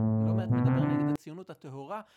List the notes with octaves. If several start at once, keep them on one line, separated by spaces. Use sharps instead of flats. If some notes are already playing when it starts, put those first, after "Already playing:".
Already playing: A2
B2
C3
D3